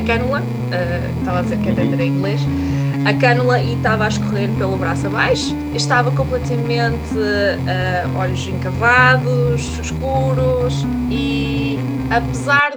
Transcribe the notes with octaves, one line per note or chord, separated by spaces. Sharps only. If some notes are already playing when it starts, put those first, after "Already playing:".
Already playing: E2 A3
B2
B2
B2
E2
E2
C4
B2 B3
A#3
A3
E2 G#3
C#3 C#4
C#3 C#4
C#3 D4
E2 C#4
C#3
C#3 C#4
C#3
C3 C4
F2 C4
C3 G3
G3
C3 G#3
C3 A3
A#3
A3
F2 C4
C4
C3 C#4
F2 D4
D#2
D4
C#4
D#2 D4
C#3
C#3
D#2
C#3
C#3
D#2
F2 C4
F2
C3
F2
C3 C4
F2
C3
F2
C#3 B3
C#3
D#2
D#2
D#2
C#3
D#2
C#3
C#2 B3
C#2
C#4
C#2
C#4
B2
B2 C4
C#4
C#2 C4
B2